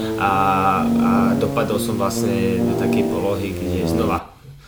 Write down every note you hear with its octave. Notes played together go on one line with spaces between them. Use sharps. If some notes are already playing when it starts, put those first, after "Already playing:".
Already playing: A2
C#3
F2 E3 A#3
A#2
A#2
G2 A#2 E3 A#3 D4 G4
A2
F2
E2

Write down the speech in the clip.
a, a dopadol som vlastne do takej polohy, kde znova